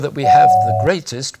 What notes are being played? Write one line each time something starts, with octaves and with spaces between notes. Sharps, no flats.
F#3 D5 F#5
G#2 C#5 E5
E5